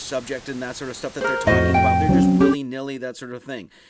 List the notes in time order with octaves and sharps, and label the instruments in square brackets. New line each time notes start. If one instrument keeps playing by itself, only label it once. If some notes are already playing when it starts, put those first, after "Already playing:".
[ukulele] A#4 C5
[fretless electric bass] F2 A2 [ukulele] F#4 C5 D#5
[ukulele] G5
[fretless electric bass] F#3 C4 C#4
[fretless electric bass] C#4 [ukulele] G4